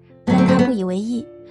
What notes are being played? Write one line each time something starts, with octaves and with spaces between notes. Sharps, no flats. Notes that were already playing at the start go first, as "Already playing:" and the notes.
D2 D3 F#3 A3 B3
C4
C4
B3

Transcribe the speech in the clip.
但他不以为意，